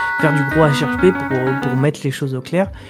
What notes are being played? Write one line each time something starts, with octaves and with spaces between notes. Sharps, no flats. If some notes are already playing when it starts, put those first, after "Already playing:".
Already playing: A#5 C#6 F#6 B6
C#4
D#4
A#3
B3
B3
C#4
C#4
D#4
C#4
B3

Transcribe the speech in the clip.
faire du gros HRP pour, euh, pour mettre les choses au clair.